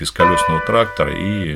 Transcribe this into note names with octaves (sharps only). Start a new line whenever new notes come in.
B4 D5